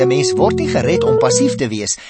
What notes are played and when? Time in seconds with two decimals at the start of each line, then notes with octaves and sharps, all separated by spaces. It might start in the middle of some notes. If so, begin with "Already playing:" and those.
Already playing: F#4
0.37 F2 C3 F3 A3
0.83 B4
0.95 A#4
1.06 A4
1.18 A#4
1.30 A#2 F#3 A3 B4